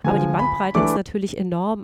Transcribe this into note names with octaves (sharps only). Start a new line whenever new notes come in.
D3 F3 G#3 G#5
B5
E3 A3 D4 D6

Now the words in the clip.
Aber die Bandbreite ist natürlich enorm.